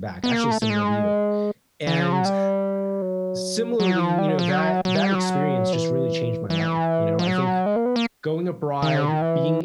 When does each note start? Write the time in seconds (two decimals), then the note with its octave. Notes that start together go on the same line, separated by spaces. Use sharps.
0.24 B3
0.31 A#3
0.51 A3
0.62 A3
0.70 G#3
1.87 E3
2.00 F3
2.13 F#3
2.25 G3
3.02 F#3
3.80 F#3
3.99 F3
4.18 G3
4.29 F#3
4.39 F3
4.50 F#3
4.85 F#3
4.96 G3
5.15 F#3
5.73 E3
6.50 E3
7.19 F3
7.27 F#3
7.66 G#3
7.76 A#3
7.86 B3
7.96 A#3
8.82 D#3
8.95 D3
9.08 D#3
9.22 E3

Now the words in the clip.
back, actually similar to you. And similarly, you know, that that experience just really changed my life. You know, I think going abroad, being